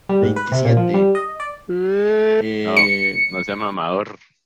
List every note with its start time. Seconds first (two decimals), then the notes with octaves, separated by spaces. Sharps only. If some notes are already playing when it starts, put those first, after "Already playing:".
0.09 G3
0.22 G#2
0.36 B4
0.52 C3
0.65 A#2
0.77 F3
0.94 G3
1.15 D#5
1.40 D5
2.77 C#7